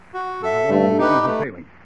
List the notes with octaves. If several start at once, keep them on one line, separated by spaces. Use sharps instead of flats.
F#4
A4 E5
G2 A3
D#4 G4 B4
A3